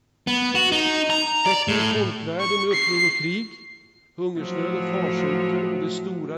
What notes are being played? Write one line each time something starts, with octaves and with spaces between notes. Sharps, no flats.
B3
F#4
D#4
A#5
D5
A2
C#6
C7
A2 F3 F#3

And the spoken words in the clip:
Tecken i folkvärlden med uppror och krig, hungersnöd och farsoter och det stora